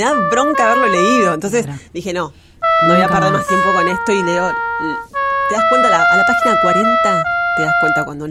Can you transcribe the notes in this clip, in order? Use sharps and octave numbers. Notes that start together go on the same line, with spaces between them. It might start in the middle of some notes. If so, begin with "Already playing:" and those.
D5
C#5
D5
E5
D5
C#5
A#4
C#5
E5
F5
E5
E5
F5
F5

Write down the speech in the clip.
da bronca haberlo leído. Entonces Claro. dije, no, no voy a perder más. más tiempo con esto y leo. ¿Te das cuenta? A la, a la página 40 te das cuenta cuando un